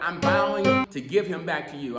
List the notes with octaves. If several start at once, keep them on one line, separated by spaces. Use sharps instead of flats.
C#4
C4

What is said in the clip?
I'm vowing to give him back to you.